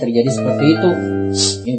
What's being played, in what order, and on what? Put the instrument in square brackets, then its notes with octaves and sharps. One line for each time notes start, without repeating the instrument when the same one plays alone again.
[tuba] A2 [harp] E5
[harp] D#5
E5
F5
G5
[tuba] G2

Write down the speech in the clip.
terjadi seperti itu yang